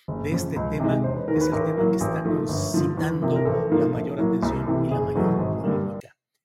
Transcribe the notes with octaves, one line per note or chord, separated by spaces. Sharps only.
F#1
F2 C#3
C#2
C3 D#3 G#3
E1 C5
B4
D#2 D#3 A#4
B4
A1 A#4
A2 F#3 A#3
A1
G#2 F3 A3
G1
G2 D3 F3
E2
C3 F3 A#3
A#4
A1 A4
G#2 F3 A#3
A#1
A2 F#3 A#3
C2
C3 E3 A3
F#1 G#4
E2 B2 F#3 A3
G#1
G2 D3 G3 A#3